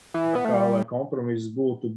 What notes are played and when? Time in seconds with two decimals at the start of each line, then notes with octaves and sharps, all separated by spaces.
0.14 E3
0.35 B3
0.45 A3
0.54 G3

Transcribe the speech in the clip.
tā kā lai kompromiss būtu.